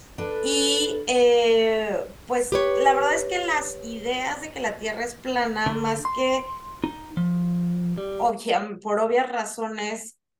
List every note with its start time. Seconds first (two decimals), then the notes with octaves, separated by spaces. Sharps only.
0.18 D4 A4 B4
2.52 G4 B4 C#5
5.66 D3
6.05 C6
6.84 D#4
7.17 F3
7.98 G3